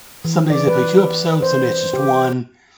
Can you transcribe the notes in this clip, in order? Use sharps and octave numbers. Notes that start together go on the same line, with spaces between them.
E3
D5
B4
C5
G4